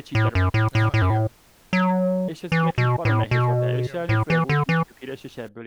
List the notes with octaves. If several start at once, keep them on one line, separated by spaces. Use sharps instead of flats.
A2
F#2
A2
A2
A2
F#2
A2
F#3
E3
B2
A2
B2
A2
E3
D3
E3